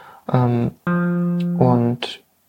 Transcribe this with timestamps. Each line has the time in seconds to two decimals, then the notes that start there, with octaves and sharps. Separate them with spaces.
0.87 F3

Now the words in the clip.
ähm, und